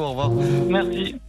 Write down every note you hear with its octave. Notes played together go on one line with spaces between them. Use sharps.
A#2 F#3 A#3 F4
C#3
C#3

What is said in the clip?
Au revoir. Merci.